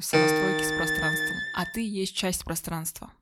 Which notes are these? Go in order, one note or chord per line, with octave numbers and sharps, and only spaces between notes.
D#3 A6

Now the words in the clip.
в сонастройке с пространством, а ты есть часть пространства.